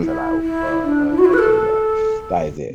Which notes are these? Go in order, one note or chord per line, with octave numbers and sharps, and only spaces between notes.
E4
E4
D4
E4
F#4
E4
B4
A4